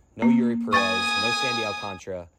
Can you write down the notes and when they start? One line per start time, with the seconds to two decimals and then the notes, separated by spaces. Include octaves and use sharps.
0.22 A#3
0.73 G#5 C#6 D#6 A6